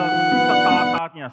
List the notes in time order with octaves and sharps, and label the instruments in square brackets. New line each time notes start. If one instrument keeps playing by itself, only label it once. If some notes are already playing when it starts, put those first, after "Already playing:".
Already playing: [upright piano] D#3 [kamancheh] F#5
[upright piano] F3
B3
D4
B3